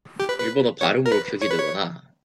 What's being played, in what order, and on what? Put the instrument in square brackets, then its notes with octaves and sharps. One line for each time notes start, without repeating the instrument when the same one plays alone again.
[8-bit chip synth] G4
B4
B4
C#5
A#4
B4
C#5
B4
C#5